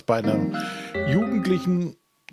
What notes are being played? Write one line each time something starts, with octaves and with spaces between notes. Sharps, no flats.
D#3 F3 G3 A#3 C4 D#4
F5 E6 F#6
F2 G#3 G4 C#5 B6
C4 D#6